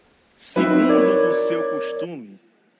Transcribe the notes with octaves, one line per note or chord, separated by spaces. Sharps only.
F#3 C4 D#4 E4 F#4 B4
A#4 C#5 D5 G#6